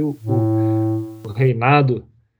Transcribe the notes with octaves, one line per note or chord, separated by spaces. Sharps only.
A2